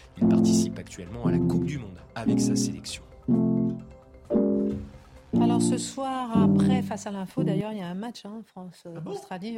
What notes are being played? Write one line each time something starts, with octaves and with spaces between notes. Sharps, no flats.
A2 F3 A3 C4
E2 C3 F3
B2 G#3 C#4
C3 F3 A3
G#3 C#4 F#4 A#4 D5
A#2 F3 A#3 D4
G2 D#3 G3
D#3 F#3